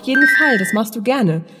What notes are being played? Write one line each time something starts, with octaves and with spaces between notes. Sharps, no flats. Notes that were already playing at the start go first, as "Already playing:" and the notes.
G6
A#6
B6
A6
A#6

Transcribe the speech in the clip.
jeden Fall, das machst du gerne,